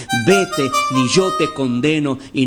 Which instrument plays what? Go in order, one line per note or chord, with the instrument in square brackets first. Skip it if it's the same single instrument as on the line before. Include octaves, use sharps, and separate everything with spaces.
[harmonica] G5
F5
D#5
D5
C5
D#5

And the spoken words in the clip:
Vete, ni yo te condeno y